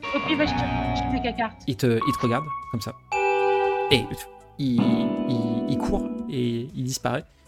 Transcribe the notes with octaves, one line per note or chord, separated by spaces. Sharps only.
A#4 C#5
A#1 F#2 B2 F#5 G#5
C#6
G4 B4 G#5 E7
G#3 A#3 B3 D4 E4 F#4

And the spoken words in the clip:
Oh, puis va jeter jeter des cartes. Il te, il te regarde comme ça. Et il, il, il court et il disparaît.